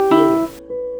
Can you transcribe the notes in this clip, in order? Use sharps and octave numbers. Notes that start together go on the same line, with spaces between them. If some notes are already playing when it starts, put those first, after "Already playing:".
Already playing: G4
E4